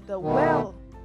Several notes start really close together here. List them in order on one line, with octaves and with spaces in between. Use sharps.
D#3 B2 B3 A3